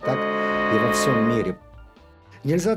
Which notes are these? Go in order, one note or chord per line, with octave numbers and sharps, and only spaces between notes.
F2 D3 G#3 F#4 D#5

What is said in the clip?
так и во всем мире. Нельзя